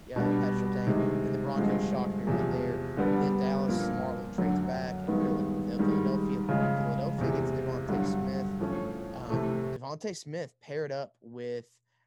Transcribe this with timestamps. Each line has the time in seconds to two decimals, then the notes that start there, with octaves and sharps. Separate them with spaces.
0.16 B2 G3 B3 D4
0.86 C3 D#3 G#3
1.56 G2 D3 F3 G#3 C4
2.27 E2 C3 F3
2.97 D3 G3 B3 D4
3.68 A#2 F3 A#3
4.38 F#2 D3 F#3
5.08 G2 D#3 G#3 B3
5.79 G#2 D#3 G3
6.49 C#3 F3 G#3
7.18 E2 C3 E3
7.89 G2 D3 F#3
8.60 A2 F3 A3 C#4
9.30 C3 E3 A3